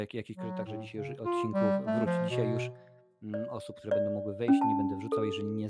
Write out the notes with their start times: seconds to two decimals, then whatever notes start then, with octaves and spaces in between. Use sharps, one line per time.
0.35 F#3
0.65 A2
0.94 C#3
1.25 F4
1.53 G3
1.87 A3
2.06 F3
2.30 B2
3.34 D5
3.91 D5
4.48 C#4
4.61 A5
5.12 A4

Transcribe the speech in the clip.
jakiś także dzisiaj już odcinków wróci. Dzisiaj już mm, osób, które będą mogły wejść, nie będę wrzucał, jeżeli nie